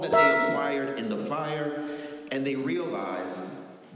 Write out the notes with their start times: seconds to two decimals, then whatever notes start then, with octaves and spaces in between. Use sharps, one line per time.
0.12 A#4 E5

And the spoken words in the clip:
that they acquired in the fire, and they realized